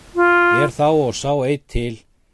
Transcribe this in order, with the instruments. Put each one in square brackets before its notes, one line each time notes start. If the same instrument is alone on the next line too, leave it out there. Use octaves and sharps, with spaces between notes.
[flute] F4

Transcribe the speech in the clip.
Er þá og sá eitt til,